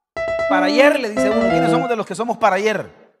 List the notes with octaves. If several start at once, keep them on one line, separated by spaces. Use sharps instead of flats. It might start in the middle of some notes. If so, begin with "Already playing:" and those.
E5
E5
E5
D4
C4 E5
A#3 D5
E5
E3 F5
E3